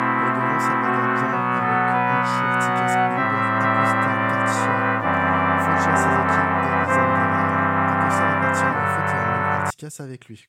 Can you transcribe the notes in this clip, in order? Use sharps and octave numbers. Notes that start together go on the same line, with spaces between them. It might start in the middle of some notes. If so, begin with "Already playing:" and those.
Already playing: B2 A3 C4 E4
E4
F#4
B2 F#3 B3 F#4
A4
B4
F#5
A2 G3 C4 E5
E5
D5
B4
F#2 E3 G3 C4 D5
D5
A4
G4
A4
B4
G2 E3 G3 C4 C5
D5
C5
G2 D3 F#3 A4